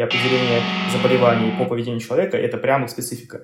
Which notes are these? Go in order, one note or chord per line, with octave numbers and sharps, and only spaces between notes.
F#3 G#3